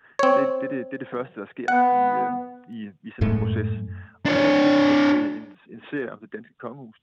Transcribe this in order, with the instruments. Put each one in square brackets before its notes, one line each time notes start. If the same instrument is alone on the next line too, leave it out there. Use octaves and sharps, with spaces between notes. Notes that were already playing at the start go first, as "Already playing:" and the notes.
[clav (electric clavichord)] C4 C#5
[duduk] B3 [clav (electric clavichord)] F#5
[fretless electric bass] F#2 A2 G#3 A3
[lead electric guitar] D4 C#5